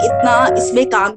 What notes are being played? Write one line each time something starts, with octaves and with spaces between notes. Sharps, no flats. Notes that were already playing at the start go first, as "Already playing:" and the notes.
Already playing: D#5 F5
C#5
F5
D#5
F#4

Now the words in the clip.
इतना इसमें काम